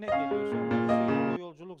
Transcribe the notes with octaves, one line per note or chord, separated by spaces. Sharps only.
D#5
C#4 F5
G#3
A#2
A#2
A#3 D#5
C#3